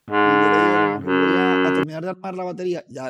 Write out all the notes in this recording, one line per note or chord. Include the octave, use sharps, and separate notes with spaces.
G#2
F#2